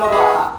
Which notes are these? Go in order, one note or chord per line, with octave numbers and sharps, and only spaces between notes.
G#4 B4 D#5 E5 F#5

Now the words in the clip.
باها.